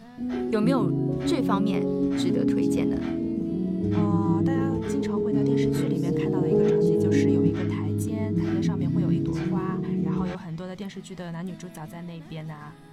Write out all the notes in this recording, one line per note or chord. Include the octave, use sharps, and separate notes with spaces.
B3
F#4
F#4
E3
C#3
F#4
C#5
C#4
F#3
C#5
G#4
C#5
C#4
B2
G#3
C#4
E2
E2
E4
E4
A3
A3
F#3
E4
G#2
E3
E3
E3
E3
A3
A4
G#3
A4
G#3
C#3
A4
A3
D#3
D#3
D#3
F#4
D#3
G#3
G#3
E3
G#2
C#4
C#4
E3
G#2
G#2
G#2
G#2
G#2
E3
E2
E3
C#3
E3
E3
D#3
F#3
F#3
A3
F#3
D#3
A4